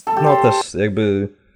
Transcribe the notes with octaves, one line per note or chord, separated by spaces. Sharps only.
A4
G4
C5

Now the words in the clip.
no też jakby.